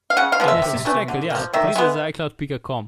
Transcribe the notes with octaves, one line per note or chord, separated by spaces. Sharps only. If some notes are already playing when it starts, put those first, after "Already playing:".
F5
C#3 F#5
F5
F3 G#3 B3
E5
C3
E3 A3
D3
F3 A#3
D#3 E5
G#3 B3